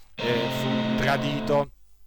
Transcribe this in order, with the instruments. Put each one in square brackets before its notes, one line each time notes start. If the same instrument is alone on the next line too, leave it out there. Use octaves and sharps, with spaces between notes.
[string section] A2 C3 [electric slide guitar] A3 C5 A#5 [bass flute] D#5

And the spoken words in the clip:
eh, fu tradito